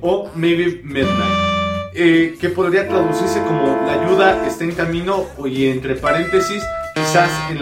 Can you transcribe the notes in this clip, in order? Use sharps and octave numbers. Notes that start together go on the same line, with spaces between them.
F2 G3 D5
A3 E4 F4
E5
D#3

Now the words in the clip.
o Maybe Midnight. Eh, que podría traducirse como la ayuda está en camino y entre paréntesis quizás en